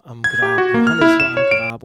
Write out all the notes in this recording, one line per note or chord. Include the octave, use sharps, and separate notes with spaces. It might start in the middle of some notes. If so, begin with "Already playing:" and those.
G#6
G4
F#4
A#3
F6
E4
E7
C#5
D7